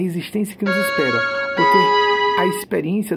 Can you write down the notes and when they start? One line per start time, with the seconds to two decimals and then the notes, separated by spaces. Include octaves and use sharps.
0.66 C#5 F6
1.57 G#4 B5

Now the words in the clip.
existência que nos espera, ou ter a experiência